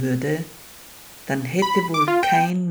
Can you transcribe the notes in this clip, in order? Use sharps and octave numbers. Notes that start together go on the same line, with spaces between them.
B5
D6
F4
G5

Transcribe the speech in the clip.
würde, dann hätte wohl kein